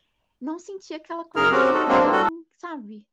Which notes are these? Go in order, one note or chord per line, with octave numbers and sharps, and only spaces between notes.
F#2 C#3 G#4 A#4 F6
C4 C#4 F#4 G4
D#4 F#4 A4
F#3 G#3 A#3 C4 D4
G2 D4
G3 F#4 A4